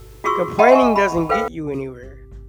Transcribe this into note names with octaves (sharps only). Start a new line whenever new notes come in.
F4 F#4 G#4 C6 C#6 E6
D#5 E5 F#5 G5 A5 B5
G#5 C#6
B5
A4 B4 C5 F5 G5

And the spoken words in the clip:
Complaining doesn't get you anywhere.